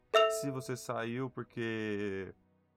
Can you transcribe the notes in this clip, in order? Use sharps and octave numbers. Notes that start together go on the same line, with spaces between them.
A4 E5 E6 F7